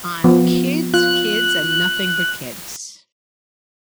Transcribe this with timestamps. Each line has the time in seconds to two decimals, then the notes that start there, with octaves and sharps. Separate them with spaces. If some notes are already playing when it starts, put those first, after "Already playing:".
0.24 F3 B3
0.94 F4 F#6